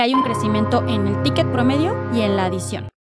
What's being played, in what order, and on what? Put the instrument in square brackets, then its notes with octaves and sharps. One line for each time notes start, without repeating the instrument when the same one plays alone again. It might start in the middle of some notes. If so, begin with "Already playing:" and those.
[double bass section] G2 C3 [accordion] F3 G#3 [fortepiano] C6